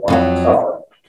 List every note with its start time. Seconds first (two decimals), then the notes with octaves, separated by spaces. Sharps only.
0.08 F2 D#3 F#3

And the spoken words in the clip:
lot tougher